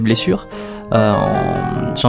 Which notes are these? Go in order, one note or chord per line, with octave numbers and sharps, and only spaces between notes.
D#3 C5
G#3
G#2 D5
C#5
F#4
G#2 G4
F#4
C#3 D#4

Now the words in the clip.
blessures, euh, j'ai